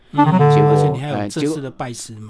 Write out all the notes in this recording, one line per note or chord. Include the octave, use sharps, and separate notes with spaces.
D4
D#3
F#3
D3